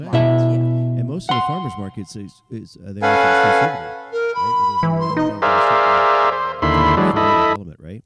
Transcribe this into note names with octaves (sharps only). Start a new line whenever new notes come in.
B2 E4 E5
F#5 C6
C#4 A4 B4 F5 F#5 G#5
A#4
B5
E3
C6
D#4 D#5
G#4 A#4 C5 D5 E5 F5
C5
D#2 D3 E4 B5 C6
E3 F#3 G#3 D4
E4 A4 D#5 B5